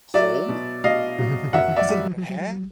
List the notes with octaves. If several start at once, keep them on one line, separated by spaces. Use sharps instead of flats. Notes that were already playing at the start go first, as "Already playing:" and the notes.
F#3 D5 E5
B2
B2 D#5 F5
F#3
F#2 E5 F#5
D5 E5
G3